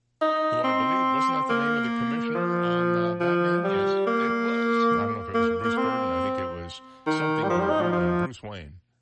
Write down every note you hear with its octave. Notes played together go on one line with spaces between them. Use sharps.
D#4
C4
A#3
F3
F3
G3
A#3
A#3
A#3
C4
D#3
G3
F3
G3
D#4
F3
F3